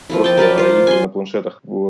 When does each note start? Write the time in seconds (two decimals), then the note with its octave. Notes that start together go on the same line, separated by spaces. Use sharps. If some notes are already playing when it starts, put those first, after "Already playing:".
0.10 F3 A#3 E4
0.24 G5 A5
0.37 A#4 B4 D5 A5
0.58 F4 C5
0.87 G#5 C6